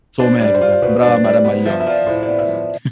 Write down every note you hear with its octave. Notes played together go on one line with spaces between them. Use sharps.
D4 C5
G3 D5
C5
F4 D5
B2 B4
D4 C5
G3 D5
B3 C5
F3 E5
E5
F4 D5
A2 C5
D5
B3
E5
F3
D5